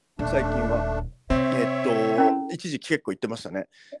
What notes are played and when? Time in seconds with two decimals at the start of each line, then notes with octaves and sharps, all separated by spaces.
0.19 D#1 A3 D4
1.30 C3 C4 C#5 E5
2.18 C#4 E4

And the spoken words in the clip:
最近はえっと、一時期結構行ってましたね。